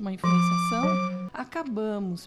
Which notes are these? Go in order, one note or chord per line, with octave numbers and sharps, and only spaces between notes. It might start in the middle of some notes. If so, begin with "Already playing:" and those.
F3 D6
F#3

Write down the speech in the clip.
uma influenciação, acabamos,